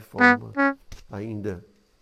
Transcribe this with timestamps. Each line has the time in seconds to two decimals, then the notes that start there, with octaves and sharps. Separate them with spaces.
0.20 B3
0.57 C#4